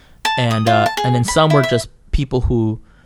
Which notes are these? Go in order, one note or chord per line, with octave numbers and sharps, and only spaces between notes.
A5
D#6
F4
A5
G#4
B5
E4
E5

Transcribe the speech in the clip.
And uh, and then some were just people who